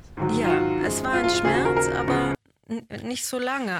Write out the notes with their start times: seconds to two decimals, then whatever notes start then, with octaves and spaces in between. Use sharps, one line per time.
0.17 G#2 D#3 F#3
0.44 F4
0.50 F#4
0.81 F#2 F3 G#3
1.13 F4
1.24 F4
1.34 F4
1.44 D#2 C#3 F3 G#4
1.55 F#4
1.65 A#4
1.77 A#4
2.08 C#2 C#3 F3 G#3